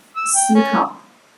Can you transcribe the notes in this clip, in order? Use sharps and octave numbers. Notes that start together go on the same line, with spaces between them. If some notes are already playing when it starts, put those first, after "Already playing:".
E6
G5
C#4